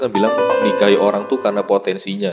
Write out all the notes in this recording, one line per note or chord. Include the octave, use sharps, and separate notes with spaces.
A5
D5
B4
C5
B4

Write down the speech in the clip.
kan bilang nikahi orang tuh karena potensinya,